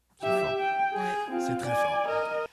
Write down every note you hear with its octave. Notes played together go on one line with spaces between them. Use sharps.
G4 E5
G5
G#4
C4 F4
D5 G#5
A#4 D#5